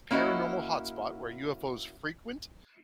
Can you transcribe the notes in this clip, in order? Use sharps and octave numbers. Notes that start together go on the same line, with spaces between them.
A#3 C#4 E4 F#4 D#5